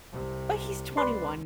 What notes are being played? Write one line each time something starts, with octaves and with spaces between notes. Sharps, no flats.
C2 C3
C#2 B4 D5 C6